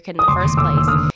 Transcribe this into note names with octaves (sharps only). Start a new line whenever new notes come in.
D#6
F1 C6 D6
D#2
F1 D6 E6
D#2 E6
D3 D#6 F6